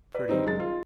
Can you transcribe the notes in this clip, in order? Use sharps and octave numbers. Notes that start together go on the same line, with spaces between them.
B4 D5
D#3 G3 C4 D#4
F#1 G#3 A6
F4